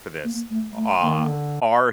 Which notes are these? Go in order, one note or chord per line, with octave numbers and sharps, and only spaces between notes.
A#3
A3
G#3
A3
D#3 A#3
D3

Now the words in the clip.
for this uh, are